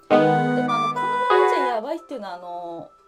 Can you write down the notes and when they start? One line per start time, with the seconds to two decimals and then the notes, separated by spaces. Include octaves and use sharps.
0.11 D#3 G#3 B3 F#5
0.68 D6
0.96 B4
1.30 F#4 G#4